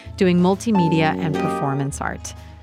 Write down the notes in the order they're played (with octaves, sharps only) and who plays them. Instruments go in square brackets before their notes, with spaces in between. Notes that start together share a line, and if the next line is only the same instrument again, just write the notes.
[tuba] F#2 [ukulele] A5
[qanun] A#3 G4 D#5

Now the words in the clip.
doing multimedia and performance art.